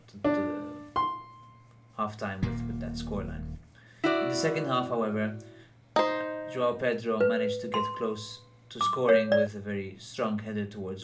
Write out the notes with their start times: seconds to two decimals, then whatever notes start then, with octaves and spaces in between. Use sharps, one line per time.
0.24 D4
0.96 C6
2.43 D#1 A#2 A#3
4.04 E4 F#4 D5
5.96 D#4 C5
7.21 B4
7.74 C6
8.81 D6
9.09 C#5
9.32 D5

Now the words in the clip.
to, to the half time with, with that scoreline. In the second half, however, uh, Joao Pedro managed to get close to scoring with a very strong header towards